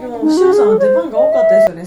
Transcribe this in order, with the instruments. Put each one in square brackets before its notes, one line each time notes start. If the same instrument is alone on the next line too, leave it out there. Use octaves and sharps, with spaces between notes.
[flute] D#4
F#4
G#4
A4
C#5
C5
D#5
E5